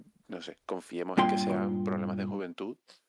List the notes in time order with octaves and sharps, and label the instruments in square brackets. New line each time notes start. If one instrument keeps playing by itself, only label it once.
[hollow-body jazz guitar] G2 A#2 F4 G5 C6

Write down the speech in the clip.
no sé, confiemos en que sean problemas de juventud.